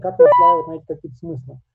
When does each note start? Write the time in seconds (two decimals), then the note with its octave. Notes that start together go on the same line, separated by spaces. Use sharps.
0.19 B4
0.26 D5
0.32 B5